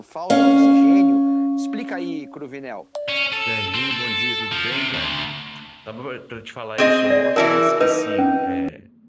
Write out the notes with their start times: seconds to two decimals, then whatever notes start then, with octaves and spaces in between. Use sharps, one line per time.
0.30 C#4 F5
3.09 C#4
3.33 A4
3.75 C4
3.91 A4
4.52 F3
4.72 C3
4.94 D2
6.78 C4 G#4 D#5
7.10 D5
7.36 E3 E4 F#4 A#4 A5
7.81 D#4 B4
8.18 C#4